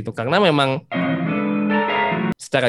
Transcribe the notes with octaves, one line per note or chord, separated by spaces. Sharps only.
F3 C4 C#4 C#5 D#5 F5
E3
G#3 D4 A4 B4
A4 D5 G#5 A#5
G#4 B4 C#5 E5 F5 A#5
E3 F#3 A3 F4 F#4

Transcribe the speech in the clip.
situ. Karena memang secara